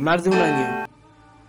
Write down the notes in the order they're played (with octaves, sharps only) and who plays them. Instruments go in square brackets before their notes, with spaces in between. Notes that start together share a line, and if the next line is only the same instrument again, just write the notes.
[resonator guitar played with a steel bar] G3 A3 F#4 [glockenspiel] A5 G6 D#7